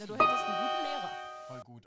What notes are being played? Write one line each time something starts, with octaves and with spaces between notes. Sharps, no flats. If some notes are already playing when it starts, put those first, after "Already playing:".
F#4 D#5 G5 D#6